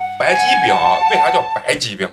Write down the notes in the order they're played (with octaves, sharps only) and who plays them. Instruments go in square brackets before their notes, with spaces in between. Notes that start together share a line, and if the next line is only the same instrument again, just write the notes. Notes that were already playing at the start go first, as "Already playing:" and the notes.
Already playing: [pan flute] F#5
[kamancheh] G#5
A5
[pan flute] F#5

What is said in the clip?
白吉饼为啥叫白吉饼？